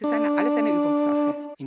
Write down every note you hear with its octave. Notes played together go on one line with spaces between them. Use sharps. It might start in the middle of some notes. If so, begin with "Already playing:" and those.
D4